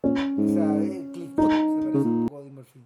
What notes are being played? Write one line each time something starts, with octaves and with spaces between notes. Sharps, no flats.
A#2 C#4
G#2
D#4
C#3
A#2